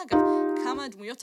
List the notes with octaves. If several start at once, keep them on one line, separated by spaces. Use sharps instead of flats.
D#4 F4 G4